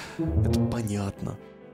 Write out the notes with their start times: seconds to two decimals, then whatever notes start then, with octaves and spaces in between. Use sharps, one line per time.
0.19 E3
0.27 E2
0.36 A2
0.44 A#2